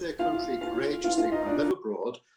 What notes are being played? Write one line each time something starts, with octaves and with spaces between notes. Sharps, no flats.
F4 F5
F4 F5
F4 F5
F4 F5
D#4 D#5
D4 D5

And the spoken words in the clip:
their country courageously and live abroad